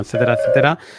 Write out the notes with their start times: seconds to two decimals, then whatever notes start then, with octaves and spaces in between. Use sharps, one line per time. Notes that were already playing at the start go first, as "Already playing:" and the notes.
0.15 C#5 D#5
0.39 C#5
0.44 C5 D5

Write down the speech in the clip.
etcétera, etcétera,